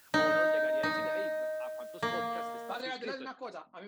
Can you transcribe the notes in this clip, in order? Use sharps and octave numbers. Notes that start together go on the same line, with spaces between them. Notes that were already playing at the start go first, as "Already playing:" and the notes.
D#4
D#4
A#3